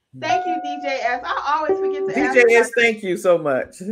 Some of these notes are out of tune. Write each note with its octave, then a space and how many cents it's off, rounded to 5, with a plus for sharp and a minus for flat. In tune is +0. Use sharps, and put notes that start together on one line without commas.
F#5 -35
G4 -30